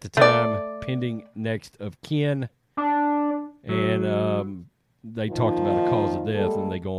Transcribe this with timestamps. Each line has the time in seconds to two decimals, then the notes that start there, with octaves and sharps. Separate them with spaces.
0.17 A3 D5
2.77 D4
3.69 F#3
5.28 A#2 D#3 F3 D#4 F4
6.33 G3 G#3 A#3 G#4 A4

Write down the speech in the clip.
the time, pending next of kin. And um, they talked about a cause of death, and they go